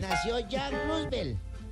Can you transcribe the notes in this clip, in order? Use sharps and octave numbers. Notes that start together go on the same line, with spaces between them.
F5 F#5 G#5
D4 G#4